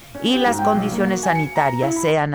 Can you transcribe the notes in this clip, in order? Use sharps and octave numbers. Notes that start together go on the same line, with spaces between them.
C#4
G4
G#2
G5
B1
A#3
F#4
G#5
C#7
A#5
E4
B5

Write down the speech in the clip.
y las condiciones sanitarias sean